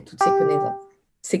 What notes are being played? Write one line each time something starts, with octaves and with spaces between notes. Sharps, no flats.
G4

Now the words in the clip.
toutes ces connaissances, ces